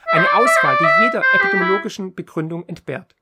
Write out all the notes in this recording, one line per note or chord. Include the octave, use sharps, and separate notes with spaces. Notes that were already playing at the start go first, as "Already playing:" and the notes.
E5
C5
D5
D5
E5
C5
D5
E5
C5
G4
G4
E4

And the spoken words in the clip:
Eine Auswahl, die jeder epidemiologischen Begründung entbehrt.